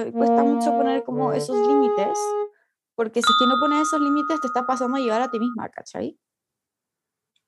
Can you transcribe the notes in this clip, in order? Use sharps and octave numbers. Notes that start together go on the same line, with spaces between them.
A#3
D3
G#4
D#6 F6